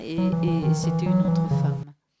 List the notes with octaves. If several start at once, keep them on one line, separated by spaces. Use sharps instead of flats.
F#3
E3
E3
D#3
E3
F#3
F#3
E3
C#3